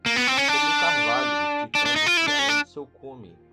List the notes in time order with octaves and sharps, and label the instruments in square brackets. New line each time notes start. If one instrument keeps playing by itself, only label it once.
[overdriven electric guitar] A#3
B3
C4
C#4
D4
D4
D4
D#4
F4
E4
D4
C#4
D4